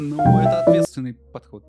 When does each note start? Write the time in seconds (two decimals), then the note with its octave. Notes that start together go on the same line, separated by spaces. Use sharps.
0.19 F5
0.25 B1 B2 G3 G5
0.45 E5
0.67 E3 D5